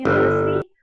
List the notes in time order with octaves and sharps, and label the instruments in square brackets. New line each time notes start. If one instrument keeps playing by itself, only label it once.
[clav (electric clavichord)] G1